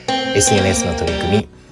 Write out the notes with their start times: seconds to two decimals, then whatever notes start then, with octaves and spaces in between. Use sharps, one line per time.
0.08 C4
0.47 C4
0.57 A#3
1.07 G3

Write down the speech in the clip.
SNS の取り組み